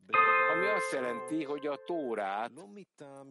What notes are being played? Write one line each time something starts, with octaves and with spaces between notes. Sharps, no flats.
A4 C5 D#6